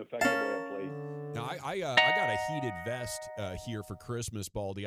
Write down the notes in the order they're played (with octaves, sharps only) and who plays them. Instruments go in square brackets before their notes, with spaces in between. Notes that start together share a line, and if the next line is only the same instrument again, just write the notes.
[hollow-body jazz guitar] C#4 F5 [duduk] A#4 [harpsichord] A5
[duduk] D3
[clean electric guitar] D#5 F#5 A#5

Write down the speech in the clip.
affect the way I played. Now, I I, uh, I got a heated vest uh, here for Christmas, Baldy.